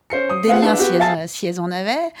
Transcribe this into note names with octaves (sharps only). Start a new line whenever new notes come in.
C#4 C5 C7 C#7
D#6
B3 C4 F4 G#4 F#5
D4 E4 B4
B3 F#4 G4
E5 F5 G#5 A5 A6